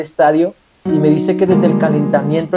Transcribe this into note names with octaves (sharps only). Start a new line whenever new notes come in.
F#3 D#4
D3 F3 G3 G#3 A#3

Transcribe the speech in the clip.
estadio y me dice que desde el calentamiento